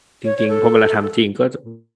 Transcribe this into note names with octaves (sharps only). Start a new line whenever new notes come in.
C#5
C#5
A4